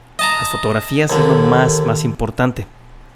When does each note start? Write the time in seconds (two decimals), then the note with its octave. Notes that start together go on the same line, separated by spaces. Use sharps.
0.19 D#5 A5 A#5
1.10 D#2 D3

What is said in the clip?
las fotografías es lo más más importante.